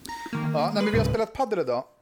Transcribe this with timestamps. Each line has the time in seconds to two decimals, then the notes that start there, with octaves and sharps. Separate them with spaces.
0.09 A#5
0.33 D#3 A#3
0.77 G#3 B4
0.94 D1 A2 C#3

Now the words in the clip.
Ja, nej, men vi har spelat paddel idag.